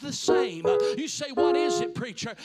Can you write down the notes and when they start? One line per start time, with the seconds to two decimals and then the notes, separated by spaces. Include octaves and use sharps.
0.28 F#4 A#4
0.65 G#4 B4
1.37 F4 G#4